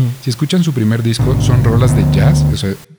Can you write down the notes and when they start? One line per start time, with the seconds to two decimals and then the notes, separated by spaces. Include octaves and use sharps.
1.19 G#1 B2 D3
1.88 D2 D3 B3